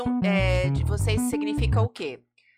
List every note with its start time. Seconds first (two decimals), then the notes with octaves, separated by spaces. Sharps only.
0.06 B3
0.22 F#3
0.39 A#1
0.64 C#3
0.76 D#1
0.99 G1
1.17 B3
1.33 D4
1.58 C2
1.73 G#2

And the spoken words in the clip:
é, de vocês significa o quê?